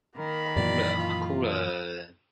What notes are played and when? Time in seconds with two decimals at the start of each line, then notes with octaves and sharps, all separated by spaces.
0.16 D#3 A#3 A#4 B5
0.56 F#2 A#2 E3 D5
0.99 F4